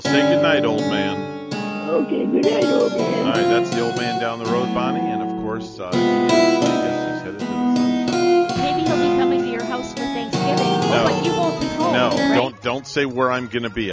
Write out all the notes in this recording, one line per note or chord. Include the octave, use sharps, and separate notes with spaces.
G2 D3 G3 C#4
C#4
G2 D#3 G#3
D4
C#4
D4
E2 C#3 F#3 A3 C4 E4
F4
F#4
F#4
A2 F#3 B3
C3 F3 G#3 B3
E4
D4
D#4
E2 B2 G#3 B3
D#4
F#4
F4
F#4
B2 G#3 C4 F4
E4
C#4
E2 C3 D#3 F#3 F#4
G4
G#4
A4
A4
E4
D#4
E2 B2 G3 C4 D#4
D4
C#4